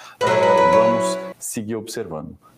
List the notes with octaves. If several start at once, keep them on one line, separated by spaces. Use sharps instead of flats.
B4
F#3 C#4 E4 A4
B4
B4
C#5